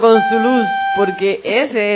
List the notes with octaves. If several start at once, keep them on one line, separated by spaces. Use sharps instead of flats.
G5